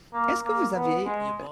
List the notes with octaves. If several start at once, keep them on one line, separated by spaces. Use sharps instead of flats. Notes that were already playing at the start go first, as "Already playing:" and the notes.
A#3
A#3
B3
G#3